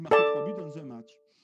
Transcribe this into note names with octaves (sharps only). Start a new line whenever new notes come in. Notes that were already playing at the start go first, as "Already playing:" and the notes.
A4 D5 A5